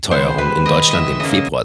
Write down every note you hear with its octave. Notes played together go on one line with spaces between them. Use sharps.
D#3 G#3 B3 C5
B4
D#3 G#3 B3 D#5
D#5 E5
C#3 F#3 A#3 D#5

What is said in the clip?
Teuerung in Deutschland im Februar